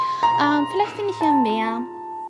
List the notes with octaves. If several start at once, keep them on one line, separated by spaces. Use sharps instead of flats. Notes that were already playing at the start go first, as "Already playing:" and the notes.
Already playing: C6
A#5
A5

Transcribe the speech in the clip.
Ähm, vielleicht finde ich ja mehr.